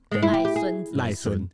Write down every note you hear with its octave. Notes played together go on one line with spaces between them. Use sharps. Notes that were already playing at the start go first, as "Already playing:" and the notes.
G#3
E4
G4
G4
G#4